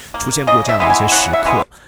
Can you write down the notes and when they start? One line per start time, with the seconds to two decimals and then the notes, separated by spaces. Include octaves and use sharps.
0.14 A#3
0.47 C#3 D#5
0.69 E5
0.80 E3 G#3 B3
0.90 G#5
1.12 C#3 F#5
1.33 E5
1.45 E3 G#3 B3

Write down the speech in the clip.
出现过这样的一些时刻。